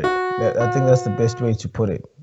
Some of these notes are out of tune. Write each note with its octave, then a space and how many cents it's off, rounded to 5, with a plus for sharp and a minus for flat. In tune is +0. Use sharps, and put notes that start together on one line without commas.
F#4 -10
F#4 -45